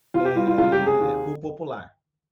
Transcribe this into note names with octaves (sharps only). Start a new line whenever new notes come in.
C3 F4
G4
G3 F4
F4
C#2 F4
G4
C3
G#4
D#2